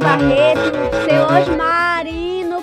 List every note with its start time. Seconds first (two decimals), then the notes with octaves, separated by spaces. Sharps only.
0.01 B2 D#3
0.19 C#3
0.37 B2
0.55 G#2
0.73 B2
0.92 G#2
1.10 C#3
1.28 C#3
1.46 B2